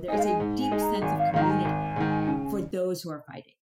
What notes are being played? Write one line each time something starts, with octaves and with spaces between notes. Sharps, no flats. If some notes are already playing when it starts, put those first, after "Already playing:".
G#3 D#4 G#5
F5
G#5
G#2
G#5
G#3 D#4 G#5
A#5
G#1 G#5
F5
G#2 D#3 F5
A#5
G#5
G#1
G#2 D#3
C#3